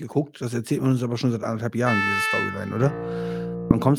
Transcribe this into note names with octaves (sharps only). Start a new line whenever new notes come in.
A4
A#1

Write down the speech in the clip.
geguckt. Das erzählt man uns aber schon seit anderthalb Jahren, diese Storyline, oder? Man kommt